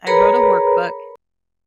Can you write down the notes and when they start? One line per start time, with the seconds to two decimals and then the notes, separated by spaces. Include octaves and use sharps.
0.07 G#4 A#4 B4 C#5 A#5 B5